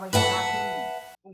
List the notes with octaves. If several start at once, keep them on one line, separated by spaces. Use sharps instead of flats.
B4 E5 F#5 A5